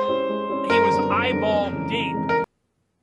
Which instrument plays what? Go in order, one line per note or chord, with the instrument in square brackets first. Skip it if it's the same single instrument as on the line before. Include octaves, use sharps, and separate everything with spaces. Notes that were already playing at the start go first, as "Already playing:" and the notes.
Already playing: [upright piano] G#3 [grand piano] C5
[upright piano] C#4 E4 G4
G#3
C#4 E4 G4
[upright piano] F#2 [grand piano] A#4
[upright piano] D3 G3 B3 D4
F#2
D3 G3 B3 D4
F2
C#3 E3 G#3
F2
C#3 E3 G#3
[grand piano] A#4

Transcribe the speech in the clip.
he was eyeball deep